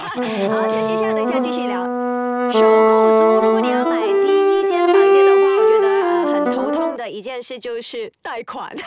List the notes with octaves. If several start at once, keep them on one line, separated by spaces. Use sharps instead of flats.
B3
A3
G3
A3
B3
C4
B3
A3
A3
B3
E4
A4
G4
G4
G4
F4
F4
G4
A4
G4
F4
D4
B3
C4
D4
E4